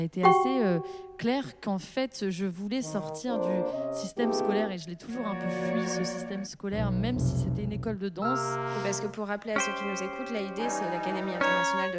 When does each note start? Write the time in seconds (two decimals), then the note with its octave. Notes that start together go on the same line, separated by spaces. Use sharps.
0.23 F#4 G4 F#5 G5 C#6
2.82 D#3
3.28 F2 A#3 D4 C5
3.71 C3 C#4 D#5
4.17 F2 A3 B3 D#4 G4 G#4
5.11 F3 A#3 F#4 C#5 D5
6.71 B1
7.13 F1 B1
8.22 C3 A#3 E6 F6
9.56 C#4 G4 C5
10.58 E3 G3 D#4 G#5
11.41 C#4 C#5 A#5 C#6